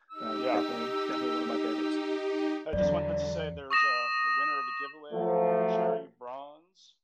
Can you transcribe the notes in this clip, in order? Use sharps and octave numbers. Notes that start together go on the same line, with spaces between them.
D#4 G4 E6
E2 D3 E3 F#3 D5
C#6 D#6 A#6 E7
F3 F#3 A3